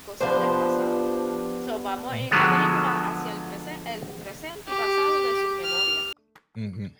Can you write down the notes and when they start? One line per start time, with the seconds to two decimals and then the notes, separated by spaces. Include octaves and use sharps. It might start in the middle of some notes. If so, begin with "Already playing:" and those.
0.21 F3 B3 D4 G4 C5
2.31 D3 F3 F#3 G#3 B3
4.68 G4
5.63 F6